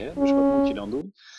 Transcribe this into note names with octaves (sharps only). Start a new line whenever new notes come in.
C#4